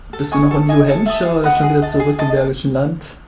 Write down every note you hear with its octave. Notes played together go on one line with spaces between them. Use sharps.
A4
D#5 G#5 C#6
A4
D#5 G#5 D#6
A4
E5 A5 D#6
G#4
B4 D#5 F#5
G#4
D#5 A5
G#4
D#5 A5 D#6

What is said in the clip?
Bist du noch in New Hampshire oder schon wieder zurück im Bergischen Land?